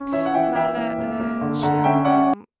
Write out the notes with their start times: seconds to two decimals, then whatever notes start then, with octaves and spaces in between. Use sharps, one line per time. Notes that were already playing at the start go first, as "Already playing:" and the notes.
Already playing: C#4
0.12 E3 C#5 E5
0.26 F#5
0.34 E3 E5 G5
0.55 E3 E5 G5
0.76 A#3
0.98 A#3
1.19 A#3
1.41 D3
1.62 D3 F#5 A#5
1.84 C#4 E5 G5
2.05 C#4 D5 F#5